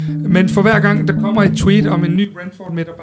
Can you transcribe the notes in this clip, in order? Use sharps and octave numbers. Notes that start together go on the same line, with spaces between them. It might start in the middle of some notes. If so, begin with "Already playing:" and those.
Already playing: D#3
D4
A3
D#3
D#3
D4
A3
D#3
D#3
D4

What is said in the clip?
Men for hver gang, der kommer et tweet om en ny Brentford